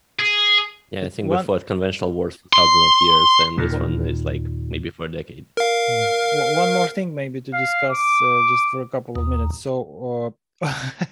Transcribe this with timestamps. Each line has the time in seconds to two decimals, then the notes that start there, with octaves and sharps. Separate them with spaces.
0.19 G#4
2.53 C6
3.57 D#2 A#2
5.57 A#4 F5
7.53 F5
7.91 D6
9.16 D#2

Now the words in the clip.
Yeah, I think we fought conventional wars for thousands of years, and this one is like maybe for a decade. Mm. One more thing, maybe to discuss uh, just for a couple of minutes. So uh,